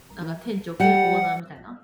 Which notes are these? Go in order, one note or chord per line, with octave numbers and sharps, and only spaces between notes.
G3 F#5